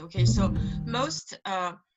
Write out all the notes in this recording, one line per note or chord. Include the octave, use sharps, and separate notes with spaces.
A#2
A3
G3
G#2
D#3